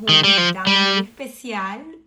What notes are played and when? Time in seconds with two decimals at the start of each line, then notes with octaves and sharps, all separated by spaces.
0.09 D#3
0.24 G3
0.38 F3
0.67 G3